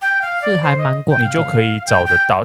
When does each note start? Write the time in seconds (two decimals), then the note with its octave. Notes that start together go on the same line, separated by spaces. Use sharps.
0.02 G5
0.22 F5
0.42 D5
0.62 C5
0.78 D#5
1.09 G5
1.24 F5
1.86 G5
2.06 G5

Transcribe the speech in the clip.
是还蛮广，你就可以找得到。